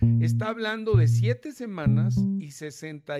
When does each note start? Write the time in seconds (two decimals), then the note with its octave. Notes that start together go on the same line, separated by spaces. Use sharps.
0.02 A#2 A#3
0.94 A#2
1.86 B2 G#3
2.17 G3